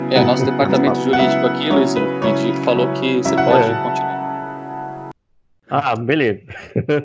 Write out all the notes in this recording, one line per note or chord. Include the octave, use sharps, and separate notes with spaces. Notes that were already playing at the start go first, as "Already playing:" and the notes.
Already playing: C#3 F#3 B3 E4
C#3 F#3 B3 E4 F#5
C#3 F#3 B3 E4
F#5
C#3 F#3 B3 E4 E5
C#3 F#3 C#4 E4 C#5
B4
C#3 F#3 C#4 E4 C#5
C#3 F#3 C#4 E4
C#3 F#3 C#4 E4 E5
F#5
A5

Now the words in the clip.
é, nosso departamento jurídico aqui, Luizinho, pedi, falou que você pode é. continuar. Ah, beleza.